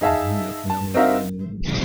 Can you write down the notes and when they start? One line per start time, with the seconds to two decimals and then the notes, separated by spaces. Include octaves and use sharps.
0.01 D#4 G#4 E5 F5 A5
0.70 A5
0.94 C4 D#4 F#4 A#4 E5 F5